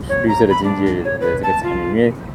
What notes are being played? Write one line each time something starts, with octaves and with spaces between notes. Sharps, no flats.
C#5
A#5
B5
D4
C#5
B4
A5
F4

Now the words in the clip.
绿色的经济的这个产品，因为